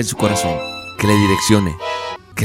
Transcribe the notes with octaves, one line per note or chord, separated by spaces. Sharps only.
A3 C4 E4 C5 F5 G5
E6
A5 B5 C6 D#6
A#4 B4 D#5 E5 G#5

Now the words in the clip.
en su corazón, que le direccione, que